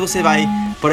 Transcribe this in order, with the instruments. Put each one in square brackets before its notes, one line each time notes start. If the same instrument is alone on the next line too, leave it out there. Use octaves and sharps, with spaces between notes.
[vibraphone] G#3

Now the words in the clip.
você vai, por